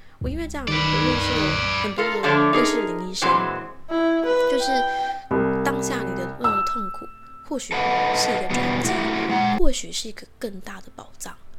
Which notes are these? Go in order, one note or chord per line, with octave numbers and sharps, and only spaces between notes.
C2
D#3 B4 D5
F4 A4 A#4
D3 F3 A3 D4 A4 C#5
D#4 G#4 A#4
A#2 E3 F#3 G#3 C4
E4
B4
G5
C2
E6
A4 B4 D#5 F#5
E2 B2 G3 B3
A3 E4 F#4 G4
G#3 F#5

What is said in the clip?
我因为这样，我认识了很多的认识林医生，就是。当下你的任何痛苦，或许是一个转机，或许是一个更大的宝藏，